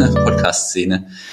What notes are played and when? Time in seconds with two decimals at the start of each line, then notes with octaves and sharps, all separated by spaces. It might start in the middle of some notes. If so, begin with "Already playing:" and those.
Already playing: E2 C#3 F#3 A3 B4
0.16 D5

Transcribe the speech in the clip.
Podcast-Szene